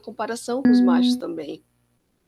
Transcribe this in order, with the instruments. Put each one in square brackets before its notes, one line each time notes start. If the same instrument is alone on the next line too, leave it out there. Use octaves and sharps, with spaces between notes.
[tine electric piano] B3